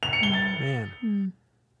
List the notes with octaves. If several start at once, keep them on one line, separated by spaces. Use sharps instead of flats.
F7
C#7
G7
A6